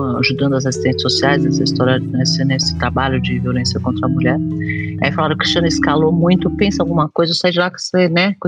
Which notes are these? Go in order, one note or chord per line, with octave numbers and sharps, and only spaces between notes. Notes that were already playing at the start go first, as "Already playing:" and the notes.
Already playing: F#2 G#4 B4
E3
F#2 F#4 A4
F#4
E4
C#3 E3 D#4 F#4
C#4
A2
E3
E2
B2 F#3
F#2
D#4
E3
D#4
G#2
F#3
D#2 D#4
C#4
D#4
C#4
D#3 F#3
E4
D#2 D#4
C#4
D#3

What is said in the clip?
ajudando as assistentes sociais nessa história, nesse, nesse trabalho de violência contra a mulher. Aí falaram, Cristiano escalou muito, pensa alguma coisa, saí de lá com esse, né, com